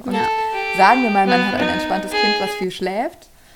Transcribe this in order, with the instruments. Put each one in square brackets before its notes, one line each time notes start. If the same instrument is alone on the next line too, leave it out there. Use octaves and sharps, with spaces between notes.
[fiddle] A4
G4
B3
D#4
G#4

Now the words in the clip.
Und ja. sagen wir mal, man hat ein entspanntes Kind, was viel schläft.